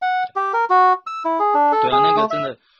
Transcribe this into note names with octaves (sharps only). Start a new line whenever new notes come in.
F#5
G4
A#4
F#4
E6
E4
G#4
D4
A4
G#4
A3
E5